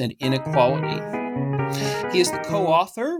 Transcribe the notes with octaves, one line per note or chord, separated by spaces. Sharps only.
D#4 E4 G#4
D#3
G4 A#4
D#3
B4
G4 A#4
G#3
B3 E4 G#4
C#3
G#4
C#3 G4 A#4
G#3 G#4
A#4
B3 G#4 B4
D#4
G4 A#4
E3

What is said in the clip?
and inequality. He is the co author